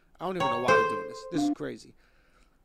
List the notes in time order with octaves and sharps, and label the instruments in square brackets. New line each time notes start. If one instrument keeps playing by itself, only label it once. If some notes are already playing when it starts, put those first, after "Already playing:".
[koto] C#5 [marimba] G5 A#5
[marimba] G#4 A4 D6 [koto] C5
[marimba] D4 F5